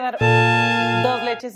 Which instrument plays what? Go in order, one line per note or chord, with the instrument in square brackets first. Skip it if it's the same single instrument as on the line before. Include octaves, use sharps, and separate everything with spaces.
[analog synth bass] A#2 [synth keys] A4 [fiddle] F5 G#5 [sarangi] A5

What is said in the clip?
dar dos leches